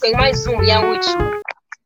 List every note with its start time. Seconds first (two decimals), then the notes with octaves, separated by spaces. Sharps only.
0.13 B2
0.20 A2 A4
0.32 B2
0.45 B2
0.58 F#2 A4
0.70 G#4
0.82 F#4
0.95 F#4
1.07 F4
1.19 A2 G#4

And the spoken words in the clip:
tem mais uma, e a última.